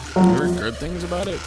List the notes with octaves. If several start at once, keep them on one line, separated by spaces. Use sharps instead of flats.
F#3
F3